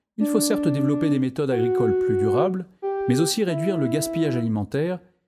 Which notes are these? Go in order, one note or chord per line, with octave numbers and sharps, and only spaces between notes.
D4
F#4
G4
E4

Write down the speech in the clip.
il faut certes développer des méthodes agricoles plus durables, mais aussi réduire le gaspillage alimentaire,